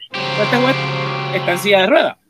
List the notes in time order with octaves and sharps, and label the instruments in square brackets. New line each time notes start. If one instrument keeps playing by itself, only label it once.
[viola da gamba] C#3 F3 C5 [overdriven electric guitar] F#3 G4